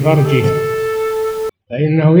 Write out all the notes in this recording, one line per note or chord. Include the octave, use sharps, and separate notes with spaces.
G4
A4
A4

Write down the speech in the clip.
فرجه فإنه